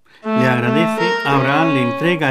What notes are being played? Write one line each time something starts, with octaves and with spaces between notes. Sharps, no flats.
A3
A3
A#4
C#4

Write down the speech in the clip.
le agradece, Abraham le entrega